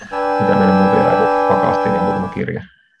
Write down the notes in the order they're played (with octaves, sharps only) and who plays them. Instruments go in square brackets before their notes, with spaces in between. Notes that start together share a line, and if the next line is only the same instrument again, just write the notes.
[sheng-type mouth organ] D4 B4 G5 G#5 E6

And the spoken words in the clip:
mitä meille muuta jää kuin pakastin ja muutama kirja.